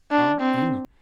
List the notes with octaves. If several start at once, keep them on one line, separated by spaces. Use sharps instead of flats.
D4
C4